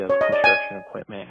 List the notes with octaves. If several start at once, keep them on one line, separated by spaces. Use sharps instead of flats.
C#5
D#5
D5
G#5